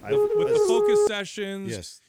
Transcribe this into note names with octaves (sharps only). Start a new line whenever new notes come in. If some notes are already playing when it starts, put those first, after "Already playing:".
G#4
A#4
G#4
A#4
G#4
F#4
G#4